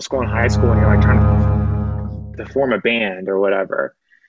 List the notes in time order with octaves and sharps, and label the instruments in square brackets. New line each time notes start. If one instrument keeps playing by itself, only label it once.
[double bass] D2 G#2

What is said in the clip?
school and high school and you're like trying to to form a band or whatever